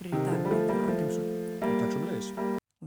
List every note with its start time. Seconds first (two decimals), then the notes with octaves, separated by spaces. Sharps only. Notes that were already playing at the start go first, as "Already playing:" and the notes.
0.12 C3 D#3
0.32 D3 F3
0.45 G3
0.50 F3 A3
0.69 G3 A#3
0.87 F3 A3
1.62 G3 A#3
2.37 G3 A#3